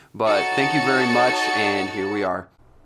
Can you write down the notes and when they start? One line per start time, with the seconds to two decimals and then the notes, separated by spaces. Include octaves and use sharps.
0.24 D#4 F#4 A4 C#5 A6 C#7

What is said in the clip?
But thank you very much, and here we are.